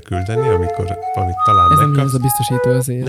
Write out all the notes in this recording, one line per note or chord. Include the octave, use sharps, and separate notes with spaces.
F5
A4
F5
F#5
D#6
G#5
B4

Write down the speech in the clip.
küldeni, amikor, amit talán Ez nem megkapsz. az a biztosító azért.